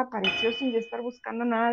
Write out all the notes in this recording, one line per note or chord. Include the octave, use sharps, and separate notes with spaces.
D#7 F#7